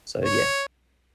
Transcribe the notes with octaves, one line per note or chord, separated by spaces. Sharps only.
C#5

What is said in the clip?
So yeah,